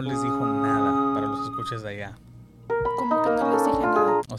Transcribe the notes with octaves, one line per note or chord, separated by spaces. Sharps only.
C#3 C#4 D#6
A#4
B5
B5
D#4
A#3
C#4
A4
D4
F4
G#4
A#5